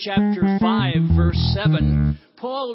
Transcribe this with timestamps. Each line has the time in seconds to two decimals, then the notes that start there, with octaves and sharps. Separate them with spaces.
0.17 G#3
0.42 G3
0.61 A3
0.79 C3
0.95 E3
1.10 E2
1.33 E1
1.65 D#3
1.80 D2